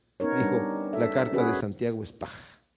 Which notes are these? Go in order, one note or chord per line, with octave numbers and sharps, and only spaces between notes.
B3 C#4 D#4 A#4 C#5
G3 D4
A4 E5
C#4 F#4 G#4 B4